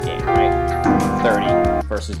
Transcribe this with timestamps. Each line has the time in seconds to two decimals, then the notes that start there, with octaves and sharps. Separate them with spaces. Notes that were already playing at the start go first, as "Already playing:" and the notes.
Already playing: B2 G#4
0.27 F4 G4
0.85 G#2 D#3 G3 B3
1.45 D#4 F4